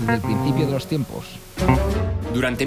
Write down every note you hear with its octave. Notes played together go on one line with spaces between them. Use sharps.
A#3
C3
C3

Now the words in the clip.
desde el principio de los tiempos. Durante